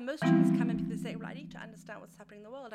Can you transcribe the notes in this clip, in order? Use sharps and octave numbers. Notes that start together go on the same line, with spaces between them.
E3 F3 G3 B3 C4 E4